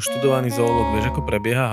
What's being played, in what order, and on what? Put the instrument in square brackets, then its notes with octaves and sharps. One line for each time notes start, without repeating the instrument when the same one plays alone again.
[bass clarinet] A#3 [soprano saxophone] C#5
[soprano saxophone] C#4
[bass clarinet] D2 [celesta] A#5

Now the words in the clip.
študovaný zoolog, vieš, ako prebieha